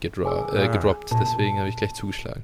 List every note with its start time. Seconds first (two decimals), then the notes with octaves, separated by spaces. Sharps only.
0.24 G#4 G#5 E6
1.11 A#2 A5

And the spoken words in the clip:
gedro äh, ah. gedroppt, deswegen habe ich gleich zugeschlagen.